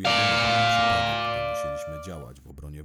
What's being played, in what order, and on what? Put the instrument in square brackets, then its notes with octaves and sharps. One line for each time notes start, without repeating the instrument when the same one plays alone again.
[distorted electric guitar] D5 F5